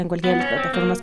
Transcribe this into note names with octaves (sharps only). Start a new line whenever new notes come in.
B3
C#4
C4
A#3